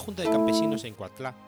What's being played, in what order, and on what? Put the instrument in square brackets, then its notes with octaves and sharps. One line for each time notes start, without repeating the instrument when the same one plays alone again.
[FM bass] A3 [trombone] E4